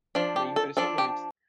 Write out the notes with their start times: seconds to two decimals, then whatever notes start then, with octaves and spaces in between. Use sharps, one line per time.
0.15 F3 D4
0.36 G4
0.56 A4
0.77 F3 D4 A4
0.98 G4